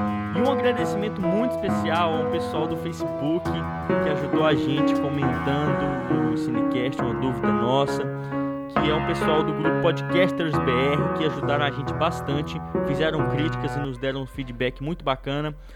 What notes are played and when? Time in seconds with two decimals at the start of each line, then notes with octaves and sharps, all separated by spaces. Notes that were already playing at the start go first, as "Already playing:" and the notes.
Already playing: G#2
0.35 B3
0.78 E3
1.23 E4
1.68 G#2
2.13 B3
2.56 E3
3.00 E4
3.45 E2
3.89 F#3
4.33 D#3
4.77 C#4
5.22 E2
5.67 F#3
6.10 D#3
6.54 C#4
6.99 C#2
7.43 G#3
7.88 C#3
8.32 C#4
8.76 C#2
9.21 G#3
9.65 C#3
10.09 C#4
10.53 E2
10.98 F#3
11.43 B2
11.86 E2
12.31 E2
12.75 F#3
13.19 B2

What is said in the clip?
E um agradecimento muito especial a um pessoal do Facebook que ajudou a gente comentando no Cinecast uma dúvida nossa que é um pessoal do grupo Podcasters BR que ajudaram a gente bastante, fizeram críticas e nos deram um feedback muito bacana.